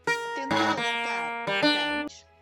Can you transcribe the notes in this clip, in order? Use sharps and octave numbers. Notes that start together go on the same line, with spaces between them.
A#4
G#2
A#3
G3
D4